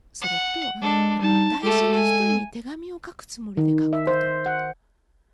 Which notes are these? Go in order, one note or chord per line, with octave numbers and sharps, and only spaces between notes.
F#5
G#3 D4 A4
G3 D#4 A5
G#3 A3 G4 A4
G#5
D#3
E5
C5
F#5